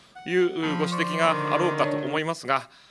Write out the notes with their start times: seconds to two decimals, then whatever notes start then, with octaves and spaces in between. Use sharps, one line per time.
0.16 F#5
0.63 F3 A4 G5 B5
0.92 C5 D5 C#6
1.26 D3 D#3
1.80 D4 C#5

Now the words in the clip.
いうご指摘があろうかと思いますが、